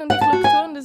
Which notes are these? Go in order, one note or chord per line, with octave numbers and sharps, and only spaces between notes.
F#5
A5
F#4
G#5